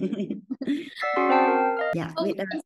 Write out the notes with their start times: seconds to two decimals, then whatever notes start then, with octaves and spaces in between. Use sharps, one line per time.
1.00 D5 F#5 E6 A6 B6 C7
1.16 C#4 F#4 G#4 F#5 C6
1.29 C4 C5 G5 A5 C7
1.48 A#4
1.77 D#5 F5 F6